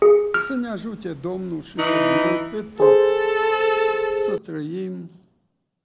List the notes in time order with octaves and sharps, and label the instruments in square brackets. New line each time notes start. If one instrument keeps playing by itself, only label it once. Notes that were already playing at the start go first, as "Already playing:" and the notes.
[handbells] G#4
F6
[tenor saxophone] E3 [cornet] D#4
[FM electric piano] G#4 C5 [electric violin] A4